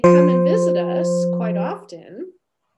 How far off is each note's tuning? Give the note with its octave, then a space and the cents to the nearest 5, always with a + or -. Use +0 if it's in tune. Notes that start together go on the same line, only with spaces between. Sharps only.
F3 +20 C5 +0